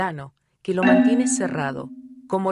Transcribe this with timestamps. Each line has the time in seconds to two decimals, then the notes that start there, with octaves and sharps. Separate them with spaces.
0.83 B3 C4 D#5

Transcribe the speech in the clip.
ano que lo mantiene cerrado, como